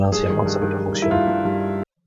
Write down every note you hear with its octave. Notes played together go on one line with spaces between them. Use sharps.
G2 G#4
D#3
G2
G2
G2
G2
E4
G2 F4
G2
G2